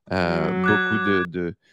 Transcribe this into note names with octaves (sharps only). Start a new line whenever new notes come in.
F#3
D6 F#6 G#6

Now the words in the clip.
beaucoup de, de,